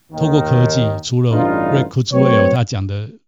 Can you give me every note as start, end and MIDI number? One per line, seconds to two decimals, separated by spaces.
0.13 0.97 39
0.13 0.97 51
1.31 1.82 33
1.31 1.82 43
1.31 1.82 52
1.31 1.82 62
1.31 1.82 63
1.31 1.82 65
2.13 2.53 54
2.13 2.53 57
2.13 2.53 60
2.13 2.53 71
2.13 2.53 73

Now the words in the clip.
透过科技，除了 Ray Kurzweil 他讲的，